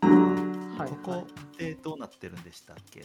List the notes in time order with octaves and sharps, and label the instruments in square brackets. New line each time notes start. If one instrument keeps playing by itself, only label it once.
[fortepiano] D3 F#3 A#5